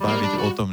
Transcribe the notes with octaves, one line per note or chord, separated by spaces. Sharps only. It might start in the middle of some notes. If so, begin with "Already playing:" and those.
Already playing: G3
A#3
D4
F#4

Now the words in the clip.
baviť o tom,